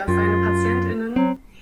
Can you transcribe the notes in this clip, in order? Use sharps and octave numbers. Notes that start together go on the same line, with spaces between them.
F#2 F4
F#3 C4